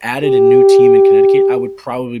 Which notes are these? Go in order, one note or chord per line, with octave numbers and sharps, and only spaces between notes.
G4